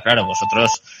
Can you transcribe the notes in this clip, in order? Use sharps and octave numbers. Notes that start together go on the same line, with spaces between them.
A5